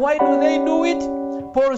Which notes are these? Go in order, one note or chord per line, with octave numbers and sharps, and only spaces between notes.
C#4 G4 C#5 D5 F#5 B5